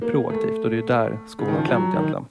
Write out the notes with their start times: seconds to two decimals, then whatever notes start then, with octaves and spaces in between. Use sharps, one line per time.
0.02 A#3
0.30 A3
1.39 C#3
1.48 D#3
1.58 F3
1.68 F#3
1.95 D#3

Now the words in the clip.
proaktivt och det är där skon har klämt egentligen.